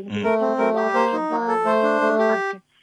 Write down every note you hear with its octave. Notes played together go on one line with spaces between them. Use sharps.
A3 A#4
C4
A3 A#4
G4
A#3 C5
D#4
A#3
A4
A3 C5
D4
A3
G4